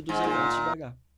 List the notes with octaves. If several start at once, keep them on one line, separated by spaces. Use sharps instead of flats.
G#2
A#2